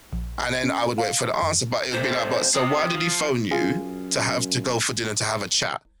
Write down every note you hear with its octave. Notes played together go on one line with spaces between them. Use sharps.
A#1
C#4
F5
F#2
C3 A3 C5
C3 C4 D#6
F3
F#2 F4 G#4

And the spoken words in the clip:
And then I would wait for the answer, but it would be like, but so why did he phone you to have to go for dinner to have a chat?